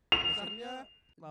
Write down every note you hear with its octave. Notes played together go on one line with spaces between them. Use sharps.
F7